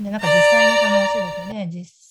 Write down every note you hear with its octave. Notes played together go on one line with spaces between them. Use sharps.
D5 A#5